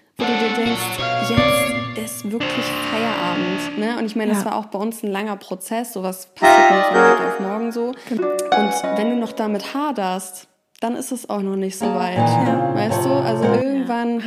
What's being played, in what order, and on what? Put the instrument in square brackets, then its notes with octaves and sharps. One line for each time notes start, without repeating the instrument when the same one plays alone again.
[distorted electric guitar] C4 D4 [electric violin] A4 F#5
[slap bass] A#2 [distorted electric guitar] F#4 C#5
[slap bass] B2 [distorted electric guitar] C#5 [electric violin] F5 F6
[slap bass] A#2 B3 C4 [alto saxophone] D5 [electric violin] C7
[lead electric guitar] D4 C5
[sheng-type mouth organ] D#4 F4 G4 D#5 E5 A#5
D5 D#5
A#3 C#4 F#4 G#4 A#4 G6
[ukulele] D4 F#4
[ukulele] C#4 B4 G#5 [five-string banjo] F#5
[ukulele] C#4 B4 D#5
[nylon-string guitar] A#3 G#4 G5 A5
A#2 D#3 E3
A#2 C#3 C4
A2 C3 F3 C#5
A#2 G#3 C4 A#4 F#5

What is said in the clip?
wo du dir denkst, jetzt ist wirklich Feierabend. Ne? Und ich meine, ja. das war auch bei uns ein langer Prozess. Sowas passiert nie von heute auf morgen so. Genau. Und wenn du noch damit haderst, dann ist es auch noch nicht so weit. Ja. Weißt du? Also irgendwann ja.